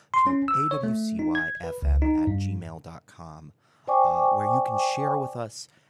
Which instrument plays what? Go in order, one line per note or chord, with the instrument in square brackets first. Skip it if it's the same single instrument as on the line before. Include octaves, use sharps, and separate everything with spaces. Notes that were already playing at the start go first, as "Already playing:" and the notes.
[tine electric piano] C6
C#4
E6
C#5
A3
D#4
G#6
B4
C#2
D#4
G2
[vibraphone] C5 D5 G5 G#5 C#6 D6